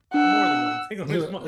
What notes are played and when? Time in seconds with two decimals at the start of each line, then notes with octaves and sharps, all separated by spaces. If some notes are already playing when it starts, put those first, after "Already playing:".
0.14 D4 F#5 E6